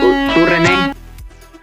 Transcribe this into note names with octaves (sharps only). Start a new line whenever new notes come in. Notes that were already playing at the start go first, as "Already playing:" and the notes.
Already playing: C#4
E4
C#4